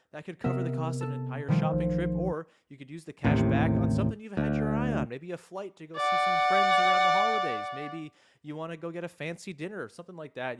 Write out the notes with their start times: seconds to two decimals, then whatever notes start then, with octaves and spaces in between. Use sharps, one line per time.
0.44 C3 B3 A#4 D#5 E5
1.01 A4
1.48 B2 D#3 F3 G3 A3
1.73 B1
3.24 A1 D#2 A2 C3
4.37 D2
5.96 D5 F#5